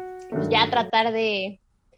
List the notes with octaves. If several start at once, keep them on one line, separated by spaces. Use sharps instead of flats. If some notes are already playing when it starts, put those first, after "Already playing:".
Already playing: F#4
G2 D#3 F#3 A3
F#3 A3